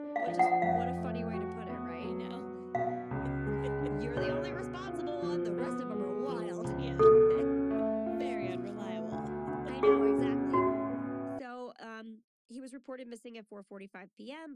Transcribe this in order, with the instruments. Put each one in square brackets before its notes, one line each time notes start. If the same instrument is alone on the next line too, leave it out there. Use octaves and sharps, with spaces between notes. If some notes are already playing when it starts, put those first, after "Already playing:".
Already playing: [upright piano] D4
[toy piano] F5
[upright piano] F3
[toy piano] F#5
[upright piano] F2 [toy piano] F5
[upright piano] A3
F#4
B3
F#3
F#3
[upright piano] B2 [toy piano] F5
[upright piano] C#2
G#3
D3
[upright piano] B2 [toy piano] C#5
[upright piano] B2
F4
F3
B3
G#3
F3
C#2
[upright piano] B2 [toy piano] A4
[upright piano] C#4
A3
F4
B2
A3
D2
D2
[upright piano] C#4 [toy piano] G#4
[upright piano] B2
[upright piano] A2 [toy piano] F#4
[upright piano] B3